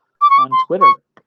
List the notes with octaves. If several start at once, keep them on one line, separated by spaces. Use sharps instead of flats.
D6
C#6
D6
C6
C#6